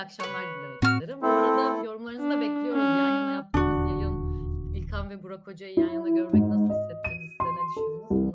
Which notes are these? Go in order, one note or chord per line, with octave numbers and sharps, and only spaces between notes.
B4 C#5
A2 C4 F#4 F6
A3 C4 E4 A4
D4
C#4
D#1 E2 D3 D4 F#4
E4
G#2
D#5
D#7
C6
A4
C2